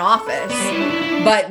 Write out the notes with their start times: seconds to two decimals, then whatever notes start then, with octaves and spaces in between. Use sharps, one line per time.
0.14 A4
0.27 B4
0.38 C#5
0.50 B3 B4 D5
0.60 G3 C#5
0.65 B4 D5
0.71 E4
0.80 D4 C#5 E5
0.90 E4
1.02 E4
1.12 D4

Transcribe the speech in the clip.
office. But